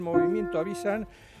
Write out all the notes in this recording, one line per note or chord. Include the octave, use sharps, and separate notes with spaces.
F4